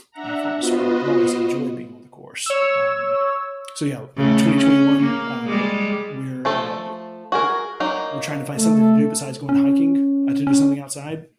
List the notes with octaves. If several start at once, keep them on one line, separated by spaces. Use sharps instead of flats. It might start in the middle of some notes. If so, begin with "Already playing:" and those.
D4 E5 F#5 A#5
B3 F4 F#4 B4 C5 D#5
C#5 E6
C#3 A3
C#4
A#3
G3 G#3
F3 A3 A4
F#4 G#4 A#4
F#3 A#3 D#4
A3 A4
C#4
C#4